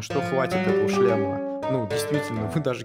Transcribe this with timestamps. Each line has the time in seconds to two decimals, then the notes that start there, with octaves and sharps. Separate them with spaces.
0.10 F3
0.51 F#3
0.69 G3
0.93 G4
1.08 C#4
1.63 D#4
1.91 D3
2.14 D4
2.36 E2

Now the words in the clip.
что хватит этого шлема? Ну, действительно, вы даже